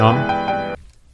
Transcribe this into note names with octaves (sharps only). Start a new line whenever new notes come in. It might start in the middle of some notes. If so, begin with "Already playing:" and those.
Already playing: G2 B4
E3 G#3 B3 G5
G5
G2 G5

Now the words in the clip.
Ja.